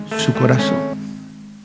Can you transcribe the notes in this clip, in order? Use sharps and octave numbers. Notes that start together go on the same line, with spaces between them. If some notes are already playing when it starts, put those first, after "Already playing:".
A3
A3
C#4